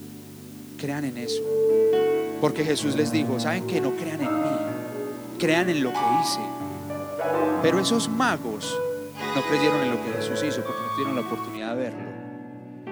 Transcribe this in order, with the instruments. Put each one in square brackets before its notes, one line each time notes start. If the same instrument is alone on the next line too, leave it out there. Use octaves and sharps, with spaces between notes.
[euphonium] A4
[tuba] A#2 [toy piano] D4 C#5 D#5
[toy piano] E4 F#4
[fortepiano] D#4 F5 E6
[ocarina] D#5
D5
G#4
E4
F4
[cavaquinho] G#5 B5 D6
[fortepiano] D5
A#4 B4 C#5 E5 F#5 G#5
D#4 F4 G4 G#5 A5 C6
F#2 B2 E3
B4
[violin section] G#4 B4 D#6 A#6
[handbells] A4 B4 C#5
E4 C5 C#5
[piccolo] C#6 [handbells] D6